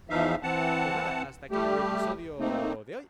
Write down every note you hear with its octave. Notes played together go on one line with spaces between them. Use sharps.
E2 E3 F3 D#4 E5 F5
E3 C4 F#5 A5
G3 A3 G4
A3 A#3 C4 D#4